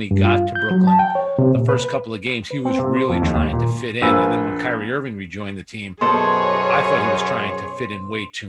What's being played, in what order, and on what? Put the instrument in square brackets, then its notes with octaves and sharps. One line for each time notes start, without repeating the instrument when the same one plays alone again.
[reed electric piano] G2
F4
G6
F#3
A5
G5
C#5
C3
A#2
B4
[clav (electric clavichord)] B4
C4
C3
C5
F2
D#2
D#2
A#2
[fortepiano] A#1 A#2 F3 B4 G#5 E6
[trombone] F#2 [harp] B2 A4 C5 [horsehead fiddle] G#4 C#5 [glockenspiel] C6